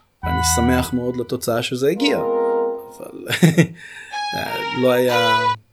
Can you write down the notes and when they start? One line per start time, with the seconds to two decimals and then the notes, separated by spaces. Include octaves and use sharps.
0.23 E2 F#5 B5
1.97 G#3 B3 C4 F4 A#4
4.13 G#5
4.48 A#4
5.08 B4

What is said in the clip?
ואני שמח מאוד לתוצאה שזה הגיע, אבל לא היה